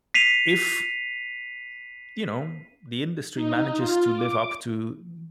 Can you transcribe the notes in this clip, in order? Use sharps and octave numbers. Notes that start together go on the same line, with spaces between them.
B6 C7 D#7 F7
D#4
F4
D6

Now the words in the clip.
if you know the industry manages to live up to